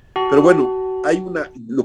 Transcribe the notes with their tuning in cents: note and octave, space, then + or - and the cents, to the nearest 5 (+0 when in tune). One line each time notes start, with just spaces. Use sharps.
F#4 +30 A5 +0